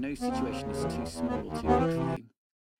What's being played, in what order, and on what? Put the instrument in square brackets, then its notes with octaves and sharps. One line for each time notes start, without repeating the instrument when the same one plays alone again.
[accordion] B3
D#2 C4
C#3
D#2
E3
E2
E2
D#2 B3
D#2
A#3
D#2
B3
E3 C4
C3